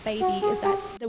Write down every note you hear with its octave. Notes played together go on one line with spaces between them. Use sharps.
F#4
G#4
G4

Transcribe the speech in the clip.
baby is that the